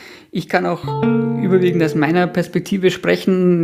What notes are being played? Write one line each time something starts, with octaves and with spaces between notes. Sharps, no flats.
C#3 A4
A#3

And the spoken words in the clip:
ich kann auch überwiegend aus meiner Perspektive sprechen.